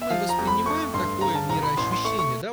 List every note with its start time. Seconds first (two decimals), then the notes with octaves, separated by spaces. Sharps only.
0.02 E5
0.10 F3 F5
0.29 A#5
0.38 F2
0.47 B5
0.66 A3 C#6
0.94 G2 C6
1.21 C#3 A#5
1.35 A5
1.49 E1 A#5
1.63 B5
1.77 A1 C6
1.91 C6
2.05 A3 C#6
2.19 C#6